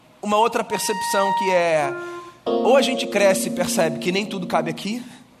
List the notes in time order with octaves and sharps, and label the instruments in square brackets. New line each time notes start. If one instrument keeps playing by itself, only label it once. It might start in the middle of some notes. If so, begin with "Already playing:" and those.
[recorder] A#5
F4
[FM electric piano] A3 A#3 C4 F4 C#5 D#5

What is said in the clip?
uma outra percepção que é ou a gente cresce e percebe que nem tudo cabe aqui